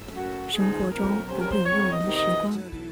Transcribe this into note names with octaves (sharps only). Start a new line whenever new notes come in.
F#2 F#4
F3 G#3 D#4 G#4
F2 A#4
C3 F#3 C#4 C5
A#4
C5
F2 C#5
D#5
C3 D#3
D#5